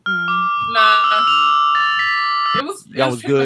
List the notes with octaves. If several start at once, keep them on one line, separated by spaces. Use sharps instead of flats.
F6
D6
D6
F7
E6
F7
A6
B6
E6